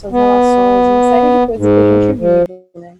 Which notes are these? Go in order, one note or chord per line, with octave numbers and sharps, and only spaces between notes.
B3
G#2
F3